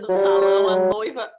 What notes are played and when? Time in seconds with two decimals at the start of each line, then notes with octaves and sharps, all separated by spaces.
0.09 F#3
0.16 G3
0.41 G3
0.65 F#3